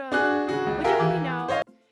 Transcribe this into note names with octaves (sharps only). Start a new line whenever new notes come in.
D4 F#4 G#4 F#6
C#3 F#4 G#4
C#2
F4 G4 G#4 A#4 E5 G5
E3
C5 C#5 D#5 F5